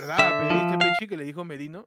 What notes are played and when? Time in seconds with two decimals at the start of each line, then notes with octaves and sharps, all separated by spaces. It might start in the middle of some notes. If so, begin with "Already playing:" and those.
0.19 D3 E5
0.50 F3
0.81 F5